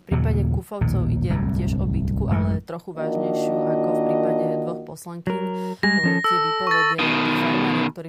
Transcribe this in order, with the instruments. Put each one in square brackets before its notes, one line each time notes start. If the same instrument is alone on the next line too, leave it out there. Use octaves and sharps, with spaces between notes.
[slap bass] D#2 A#2 C#3 F#3
A#1 D#2 A2
D1 C2 G2
A1 F#2 G#3 A3
[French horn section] D#3 A#3 D4 F4 F#4 D#5
[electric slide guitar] F#3 A#4
[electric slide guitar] G3 G#3 G#4 [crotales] A#6
[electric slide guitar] F3 C#4 A4
[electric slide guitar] A4 [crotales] E6
[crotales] C#6 A6
[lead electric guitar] B2 D#3